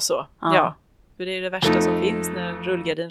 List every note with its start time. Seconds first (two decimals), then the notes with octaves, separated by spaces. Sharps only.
1.62 F2 A3 D#4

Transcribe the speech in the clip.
så, Ja. ja. För det är det värsta som finns när en rullgardin